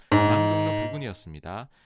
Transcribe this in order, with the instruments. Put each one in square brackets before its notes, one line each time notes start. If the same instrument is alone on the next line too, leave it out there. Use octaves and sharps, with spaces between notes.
[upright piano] G#2